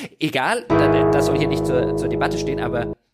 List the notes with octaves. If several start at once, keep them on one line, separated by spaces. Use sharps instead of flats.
G#1 E4 G#4 B4 C#6 G6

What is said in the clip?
Egal, das soll hier nicht zur, zur Debatte stehen, aber